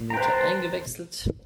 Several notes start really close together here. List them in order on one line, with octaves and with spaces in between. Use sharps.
A#5 G5 B4 C5 A5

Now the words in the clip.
Minute eingewechselt.